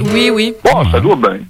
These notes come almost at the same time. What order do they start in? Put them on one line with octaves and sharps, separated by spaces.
G#3 A3 E4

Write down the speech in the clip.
Oui, oui. Bon, ça doit bien.